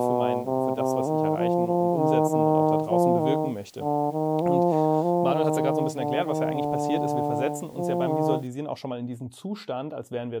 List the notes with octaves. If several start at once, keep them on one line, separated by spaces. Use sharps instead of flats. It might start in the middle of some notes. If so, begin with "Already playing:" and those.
Already playing: B2
C3
C3
D#3
F3
F3
D#3
D#3
F3
D#3
D3
D#3
F3
D#3
F3
D#3
D3
D#3
D3
F3
D#3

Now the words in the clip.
für mein, für das, was ich erreichen und umsetzen und auch da draußen bewirken möchte. Und Manuel hat ja gerade so ein bisschen erklärt, was ja eigentlich passiert ist. Wir versetzen uns ja beim Visualisieren auch schon mal in diesen Zustand, als wären wir